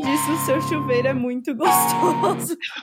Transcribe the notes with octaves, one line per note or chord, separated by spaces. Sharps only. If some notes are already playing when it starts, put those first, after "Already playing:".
G#2 C#3 A#5 C6
C#3 F3 A#3 F#5 G#5 A#5 C#6